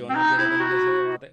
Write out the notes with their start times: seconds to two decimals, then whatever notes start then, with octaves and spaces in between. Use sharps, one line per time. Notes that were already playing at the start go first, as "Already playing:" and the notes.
0.09 C4
0.15 D#4
0.38 E4
0.60 F#4